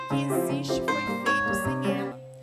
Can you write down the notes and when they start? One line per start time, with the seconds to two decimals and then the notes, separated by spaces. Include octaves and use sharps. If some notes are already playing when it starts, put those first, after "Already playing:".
Already playing: C5
0.10 C#3
0.30 F3 C4 E4 G4
0.49 C#3
0.68 F3 C4 E4 G4
0.88 G#2 C5
1.07 G3 A#3
1.26 G#2 C#5
1.46 G3 A#3
1.64 C3
1.84 G3 C#4